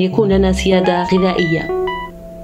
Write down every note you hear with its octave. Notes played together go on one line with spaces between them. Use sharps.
C#3
C2
F#3
G#5
A#5
D6
B6
F#4
B5